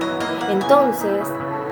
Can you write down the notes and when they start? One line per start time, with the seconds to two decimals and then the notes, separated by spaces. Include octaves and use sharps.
0.01 F#3 D#5
0.20 A#3 D#5
0.41 A#3 F#5
0.61 C#3 G#5
0.80 A#3
1.01 D#4
1.20 C#3
1.40 C#3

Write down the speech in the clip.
Entonces,